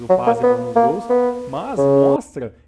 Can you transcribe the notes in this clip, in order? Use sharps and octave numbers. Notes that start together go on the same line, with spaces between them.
F#3
A#3
B3
A#3
B3
C#3